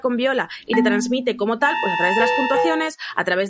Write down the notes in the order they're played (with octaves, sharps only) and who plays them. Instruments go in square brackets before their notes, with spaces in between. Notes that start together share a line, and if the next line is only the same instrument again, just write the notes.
[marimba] B3
[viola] A5 A#5
[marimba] B4
B4 G#5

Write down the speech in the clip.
con Viola y te transmite cómo tal, pues a través de las puntuaciones, a través